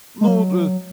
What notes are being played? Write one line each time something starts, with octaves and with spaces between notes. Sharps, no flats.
G#3
F#3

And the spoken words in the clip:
Ну, э,